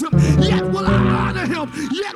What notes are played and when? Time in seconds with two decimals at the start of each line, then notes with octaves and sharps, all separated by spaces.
0.13 D#2 D3 F3
0.25 D#3
0.37 F#3
0.50 F#3
0.87 C2 B2 G3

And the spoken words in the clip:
him. Yet will I honor him. Yet